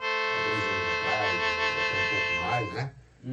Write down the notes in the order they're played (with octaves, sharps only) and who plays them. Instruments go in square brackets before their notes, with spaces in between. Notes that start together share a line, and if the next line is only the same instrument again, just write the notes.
[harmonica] A3 C5